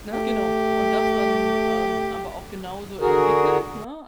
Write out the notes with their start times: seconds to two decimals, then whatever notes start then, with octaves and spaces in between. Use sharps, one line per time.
0.13 A3 G4
3.01 D3 F#4 G#4 A#4